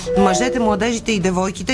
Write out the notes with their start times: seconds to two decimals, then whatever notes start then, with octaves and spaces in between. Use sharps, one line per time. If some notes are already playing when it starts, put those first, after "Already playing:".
0.06 B4
0.15 F#5
0.24 D#5
0.34 F4
0.43 B4